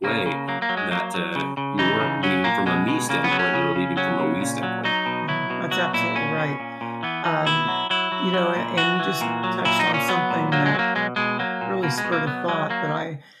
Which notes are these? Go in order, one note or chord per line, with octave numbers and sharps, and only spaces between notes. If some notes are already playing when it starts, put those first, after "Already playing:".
C#3 A#3
C#3
F#3 A#3
A#3
F#3
G#3
F#3 A#3
F#3
C#3
C#3
E3 D#4
C#3
F#3 C#4
A#2 A#3
B2 G#3
B2
C#3 A#3
B3
F#3
C#4
C#3
C#3
F#3 C#4
C#3
A#2
F#3
F#3 D#4
B2
F#3 E4
B2
F#3 F#4
A#2 E4
B2 C#4
B2
A#2
A#2
E3 B3
E3 D#4
B2 E4
F#3
F#3 E4
F#3
F#3
A#2
E3 F#4
E3
A#2
F#3
A#2 E4
D#4
A#2
C#4
F#3 B3
A#2
F#3 A#3
G#3
F#3 A#3
B2 G#3
B2 G#3
F#3 A#3
A#2
B2 A#3
G#3
B2
A#3
F#3 B3
F#3 G#3
F#3 A#3